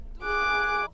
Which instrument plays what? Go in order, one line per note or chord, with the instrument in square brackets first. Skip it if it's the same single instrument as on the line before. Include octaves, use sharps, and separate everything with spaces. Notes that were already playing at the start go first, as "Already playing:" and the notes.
[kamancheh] G#4 D6 [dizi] F#6